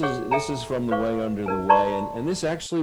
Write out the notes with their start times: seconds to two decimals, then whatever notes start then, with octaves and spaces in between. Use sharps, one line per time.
0.03 G4 G#4 C#5 F#5 C#6 D6
0.31 A4 E5 G5 G#5 A#5
0.91 B4 F5 C#6 D6
1.46 D#4 A#4 G#5
1.69 D#4 D5 A5 A#5 C6 C#6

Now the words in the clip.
is this is from The Way Under the Way. And, and this actually